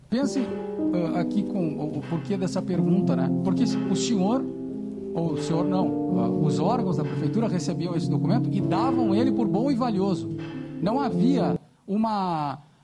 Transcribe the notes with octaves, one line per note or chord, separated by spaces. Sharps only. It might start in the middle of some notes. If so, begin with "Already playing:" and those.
G3
G#4
D#4
B3
G3
G#4
C3
C4
G#3
F3
C3
C4
G#3
G4
E4
C4
G#3
G4
D3
D4
A#3
F#3
D3
D4
C#3
D#4
A#3
F3
C#3
D#4
A2
A2
G#3
E3
A2
A2
D3
C4
A3
F3
D3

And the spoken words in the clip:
Pense ah, aqui com o, o porquê dessa pergunta, né? Porque o senhor, ou o senhor não, ah, os órgãos da prefeitura recebiam esse documento e davam ele por bom e valioso. Não havia uma